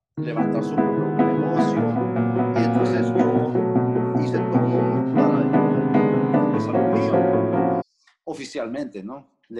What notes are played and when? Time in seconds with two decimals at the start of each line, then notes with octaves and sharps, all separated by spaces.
0.17 D#3
0.37 G#3 B3 E4
0.57 D#3
0.77 G#3 B3 E4
0.97 D#3
1.17 G#3 B3 E4
1.37 D#3
1.56 G#3 B3 E4
1.76 A#2
1.96 F#3 B3
2.16 A#2
2.36 F#3 B3
2.56 A#2
2.75 B3
2.80 F#3
2.95 A#2
3.15 F#3 B3
3.35 B2
3.55 F#3 A3
3.75 B2
3.95 F#3 A3
4.15 B2
4.34 F#3 A3
4.54 B2
4.74 F#3 A3
4.94 C3
5.13 D#3 G#3 B3 D4
5.34 C3
5.53 D#3 G#3 B3 D4
5.74 C3
5.94 D#3 G#3 B3 D4
6.13 C3
6.33 D#3 G#3 B3 D4
6.54 A2
6.73 F3 A#3 C#4 F#4
6.93 A2
7.13 F3 A#3 C#4 F#4
7.33 A2
7.53 F3 A#3 C#4 F#4